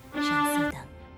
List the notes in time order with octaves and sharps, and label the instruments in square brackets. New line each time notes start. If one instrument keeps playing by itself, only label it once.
[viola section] D4